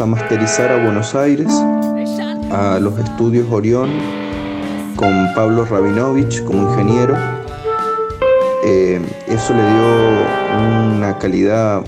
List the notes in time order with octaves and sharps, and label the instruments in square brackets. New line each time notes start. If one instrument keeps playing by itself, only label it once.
[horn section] G#3 A3 B3
[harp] A3 D4
[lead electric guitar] G#3 D4
[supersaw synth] F5
[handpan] A#4
A#2
G4
B2
A4
F#5
[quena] A4
[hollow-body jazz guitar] C5
[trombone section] C2 G#3 G4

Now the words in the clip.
a masterizar a Buenos Aires, a los estudios Orión, con Pablo Rabinovich como ingeniero eh, eso le dio una calidad